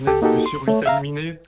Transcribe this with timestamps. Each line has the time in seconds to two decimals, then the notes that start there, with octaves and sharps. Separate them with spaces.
0.07 D2 G4 A4
0.22 A#3 D#4 F#4 G4 A4
0.46 C6
0.68 A3 C#5
0.86 E5 F5 A#5